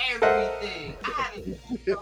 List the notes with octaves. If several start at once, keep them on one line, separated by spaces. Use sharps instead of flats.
A4 A#4 C5 D#5 E5 F#5